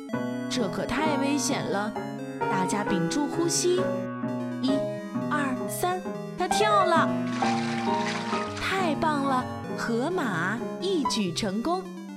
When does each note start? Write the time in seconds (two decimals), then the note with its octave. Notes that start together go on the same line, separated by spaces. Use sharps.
0.13 B2 B4
0.60 G#3
0.98 G#4
1.05 B2 A#4
1.50 G#3
1.95 C#3 G#4
2.41 C#3 A#4
2.87 E3 B4
3.32 C#3
3.77 B2 C#5
4.23 B2
4.68 G#3 D#5
5.15 B2
5.60 G#3
6.05 G#3
6.51 G#3 G5
6.60 E5
6.71 D#5
6.80 E5
6.96 B2
7.42 A#2 G5
7.87 G#3 A#5
8.32 G#3 D#6
8.78 A#2
9.23 C#3 C#6
9.69 G#3
10.15 C#3
10.60 G#3
11.05 B5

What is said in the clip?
这可太危险了！大家屏住呼吸，一、二、三，它跳了，太棒了！河马一举成功，